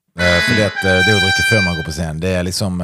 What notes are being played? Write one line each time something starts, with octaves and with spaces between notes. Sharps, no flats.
G#3 A3 B4
G5